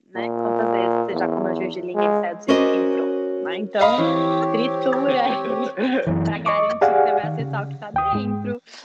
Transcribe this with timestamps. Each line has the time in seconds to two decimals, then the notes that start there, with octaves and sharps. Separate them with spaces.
0.16 A#2
1.11 E2
1.95 G#3
2.48 C#4 F#4 A#4 C5 D5 D#5
3.80 D#5 F5 B5
3.98 E3 C4 G4 C#5
6.07 F#2 E3
6.46 D#5 C#6 D6
6.81 G4 G#4 D5 F5 F#5 G#5
7.23 D#3
7.39 C#3
7.94 D#2 G5 D#6
8.13 G#2 G#3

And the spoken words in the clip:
né, quantas vezes você já comeu gergelim e ele saiu do jeito que entrou? Né? Então, tritura para garantir que você vai acessar o que está dentro.